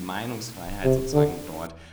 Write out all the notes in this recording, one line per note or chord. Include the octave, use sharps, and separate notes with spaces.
C3
D3